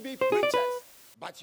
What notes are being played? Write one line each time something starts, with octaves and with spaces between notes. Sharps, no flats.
C5
G#4
D5
B4